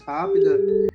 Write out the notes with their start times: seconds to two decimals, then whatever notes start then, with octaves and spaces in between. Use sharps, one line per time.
0.24 G4
0.34 F4 G#4
0.57 G3
0.68 A4